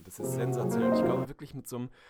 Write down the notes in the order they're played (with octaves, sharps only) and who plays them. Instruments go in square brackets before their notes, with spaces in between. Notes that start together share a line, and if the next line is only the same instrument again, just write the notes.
[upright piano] C3 F3 G#4
F#4
A#2 F#3 G#4
A#3 A#4
C4 C5
D#4 D#5
C3 F#3 F4 F5